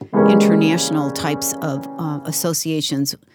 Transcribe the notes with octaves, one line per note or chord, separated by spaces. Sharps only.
C#3 E3 G3 G#3 A#3 C#4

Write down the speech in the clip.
international types of uh, associations,